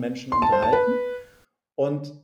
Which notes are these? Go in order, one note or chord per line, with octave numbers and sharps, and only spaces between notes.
C6
A5
C5
A5
B4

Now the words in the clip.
Menschen unterhalten und